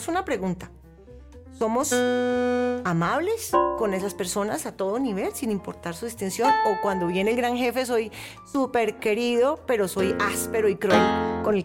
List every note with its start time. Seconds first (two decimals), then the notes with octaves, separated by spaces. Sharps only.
1.92 B3
3.53 C#4 F4 C5 D5 B5 C6
6.44 A4 A5
9.99 F2 A#3
10.90 F2 A3 D#4 G#4 F5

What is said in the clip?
es una pregunta. ¿Somos amables con esas personas a todo nivel, sin importar su distinción? O cuando viene el gran jefe soy súper querido, pero soy áspero y cruel con el